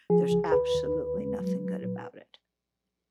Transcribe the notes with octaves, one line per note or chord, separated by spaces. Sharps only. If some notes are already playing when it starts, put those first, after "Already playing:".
F3 G#4
C#2
D#2 B4
D#2
D#2
G#3
F#3
F#3
A#2